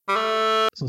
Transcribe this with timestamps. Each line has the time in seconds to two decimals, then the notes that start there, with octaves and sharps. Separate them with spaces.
0.08 G3
0.16 A3